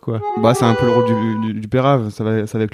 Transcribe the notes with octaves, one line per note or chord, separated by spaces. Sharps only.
G#4
F#4
G#4
G4
B4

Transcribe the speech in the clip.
quoi. Bah c'est un peu le rôle du, du, du pérave, ça va ça va avec